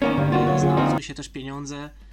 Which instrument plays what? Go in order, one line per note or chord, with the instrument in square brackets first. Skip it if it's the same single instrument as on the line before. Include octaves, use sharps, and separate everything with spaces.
[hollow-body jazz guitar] D#3 A#3 C#4
[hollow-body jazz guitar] G2 [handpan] D3 A#3
[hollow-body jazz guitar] F4 F#4
F#3
[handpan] F4 G#4
[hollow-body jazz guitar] F3 C4 D#4